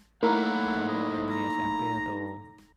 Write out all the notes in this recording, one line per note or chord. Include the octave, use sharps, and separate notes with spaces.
A3 A#3 D#4 E4 A4 A#4 C#5 F#5
D#5
A#5